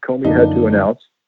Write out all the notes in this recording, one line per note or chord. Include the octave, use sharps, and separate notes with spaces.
F#2 D3 F3 A#3 D4 D#4